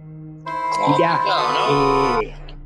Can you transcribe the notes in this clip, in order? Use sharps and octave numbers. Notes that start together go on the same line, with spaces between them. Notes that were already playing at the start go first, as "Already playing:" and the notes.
E4 C5
F4 F#4 A4 B4 D#6